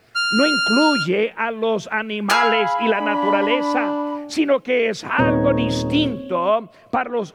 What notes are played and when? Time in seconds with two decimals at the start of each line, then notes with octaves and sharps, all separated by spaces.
0.15 F6
2.30 G#4 F5 B5 E6
3.01 D4
5.18 D#1 B3 C4 D#4 C#5